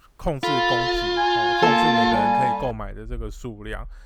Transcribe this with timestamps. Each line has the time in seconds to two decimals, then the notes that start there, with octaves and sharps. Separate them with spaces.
0.43 F4 A4 B5
1.18 G#5
1.62 A#3 A4
2.11 G3 G#5